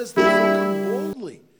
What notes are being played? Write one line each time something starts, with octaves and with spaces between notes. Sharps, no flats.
G3 A#3 D4 E4 G4